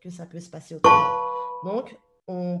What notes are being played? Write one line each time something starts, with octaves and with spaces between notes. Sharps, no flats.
B4 F5 A5 C#6